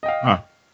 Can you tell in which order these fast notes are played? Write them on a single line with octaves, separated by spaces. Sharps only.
D#5 G5 F5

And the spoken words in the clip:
Huh.